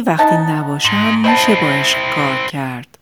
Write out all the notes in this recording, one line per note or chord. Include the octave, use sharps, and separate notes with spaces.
B3 D#4 A5
G#2
C4 E4 C5 D#5 A5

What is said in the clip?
وقتی نباشه هم میشه با عشق کار کرد.